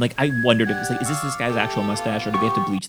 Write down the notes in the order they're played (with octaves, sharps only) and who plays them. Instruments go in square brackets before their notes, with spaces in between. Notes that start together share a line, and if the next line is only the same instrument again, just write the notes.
[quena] G#6
[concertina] G4 F#5 [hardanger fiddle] D5
[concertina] F5 C#6 E6 [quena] D6
[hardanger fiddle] A3 G4 [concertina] A4
[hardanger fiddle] B3 F4
[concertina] G4 [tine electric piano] C#6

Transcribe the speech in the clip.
like, I wondered if it was like, is this this guy's actual mustache or do they have to bleach